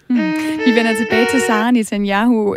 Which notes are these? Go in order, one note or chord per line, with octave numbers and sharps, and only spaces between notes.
D#4
A4
F#4 A#4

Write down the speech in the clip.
Mm. Vi vender tilbage til Sara Netanyahu.